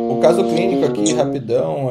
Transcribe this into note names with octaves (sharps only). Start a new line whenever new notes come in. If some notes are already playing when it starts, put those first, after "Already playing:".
Already playing: A#2
C#3
B2
G#2
B2
C#3